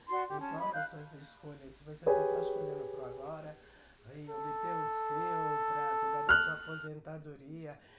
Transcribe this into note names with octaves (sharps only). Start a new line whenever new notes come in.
F#4 D5 C6
G4
C#4 A5
D#5 B5
F5 F#6 G6
G4 G#4 B4 C#5 G5 G#5
A4
F6 F#6